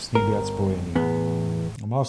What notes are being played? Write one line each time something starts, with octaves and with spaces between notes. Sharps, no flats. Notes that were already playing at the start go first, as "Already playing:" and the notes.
G1 A#4
E2 A2 B3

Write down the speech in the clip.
s ním viac spojení. Mal